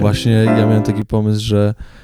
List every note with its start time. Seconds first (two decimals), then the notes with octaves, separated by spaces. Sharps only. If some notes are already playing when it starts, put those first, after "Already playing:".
Already playing: E3 C4 G4
0.46 G3 D4 F4 C5 E5